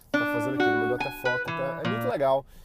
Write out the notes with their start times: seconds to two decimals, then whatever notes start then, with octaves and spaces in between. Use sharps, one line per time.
0.14 D4
0.60 F#4
1.00 G#5
1.25 B4
1.48 E3
1.85 A#2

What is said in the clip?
tá fazendo aqui. Ele mandou até foto, então é muito legal